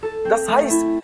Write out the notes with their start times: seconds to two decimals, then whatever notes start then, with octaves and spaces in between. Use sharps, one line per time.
0.03 A4
0.25 C4
0.48 A3
0.70 E4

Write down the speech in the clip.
das heißt,